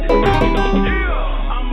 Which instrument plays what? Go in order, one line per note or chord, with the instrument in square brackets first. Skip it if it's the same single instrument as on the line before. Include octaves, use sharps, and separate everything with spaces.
[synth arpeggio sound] G#3 C#4 G#4 B4 [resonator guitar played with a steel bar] E4
[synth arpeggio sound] A#2 [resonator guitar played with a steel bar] G4
[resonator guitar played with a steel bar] D#4
[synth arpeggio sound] G#3 B3 [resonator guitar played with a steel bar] E4
[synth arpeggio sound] G#2 [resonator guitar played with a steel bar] G4
[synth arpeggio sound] G3 C#4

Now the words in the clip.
is Yeah. I'm